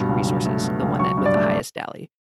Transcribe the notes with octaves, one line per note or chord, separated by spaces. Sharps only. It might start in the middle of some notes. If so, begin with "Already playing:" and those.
Already playing: G2 B2
C#2
F#3
A3
B2
C#2
F#3 C#6
G2
D5
A3